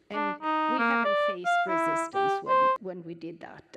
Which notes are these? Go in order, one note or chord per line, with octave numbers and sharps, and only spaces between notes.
D4
D#4
A#3
D5
F5
E4
G4
C5